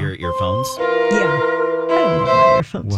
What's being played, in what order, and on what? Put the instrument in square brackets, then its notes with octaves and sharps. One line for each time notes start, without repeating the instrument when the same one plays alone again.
[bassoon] C4 [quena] C6
[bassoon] E3 [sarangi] F4 [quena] A#4
[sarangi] E4 [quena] C6
[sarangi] C5 [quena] E5